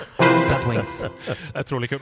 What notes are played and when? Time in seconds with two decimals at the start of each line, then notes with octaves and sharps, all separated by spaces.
0.19 C3 E3 F3 A#3 B4 C5